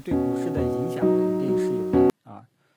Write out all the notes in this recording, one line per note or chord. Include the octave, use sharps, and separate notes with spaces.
B2 C#4
B2
F#3 D#4
F#3
B2 C#4 F#4